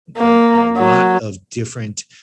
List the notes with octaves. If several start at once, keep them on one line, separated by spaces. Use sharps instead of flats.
A#3
F#3